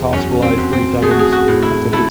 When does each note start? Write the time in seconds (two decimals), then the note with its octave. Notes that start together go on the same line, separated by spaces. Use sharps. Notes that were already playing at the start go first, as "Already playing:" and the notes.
Already playing: E2
0.13 F#2 C#4
0.42 C4
0.58 F#2
0.73 C4
1.02 A3 G#4
1.11 F#4
1.19 G#4
1.32 F#4
1.48 A2
1.62 E4
1.93 A3 E4